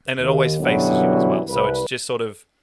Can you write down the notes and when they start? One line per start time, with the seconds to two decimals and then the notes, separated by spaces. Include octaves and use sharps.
0.20 D#2
0.59 F#2 B2 D3 E3 F#3 G3
1.49 C2 B4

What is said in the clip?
and it always faces you as well. So it's just sort of